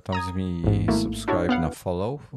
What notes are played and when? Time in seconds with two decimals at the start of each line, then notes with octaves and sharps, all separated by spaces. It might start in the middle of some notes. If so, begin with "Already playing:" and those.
0.12 A#5 D#6 G#6
0.64 A1 G#2
0.88 G#1 A3 A#3 E4
1.28 D4 E4 F#4 A4 C#5
1.49 B3 F5 F#5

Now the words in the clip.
tam zmienili subscribe na follow